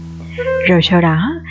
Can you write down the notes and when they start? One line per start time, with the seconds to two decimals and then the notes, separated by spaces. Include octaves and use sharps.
0.38 B4
0.45 C5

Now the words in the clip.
Rồi sau đó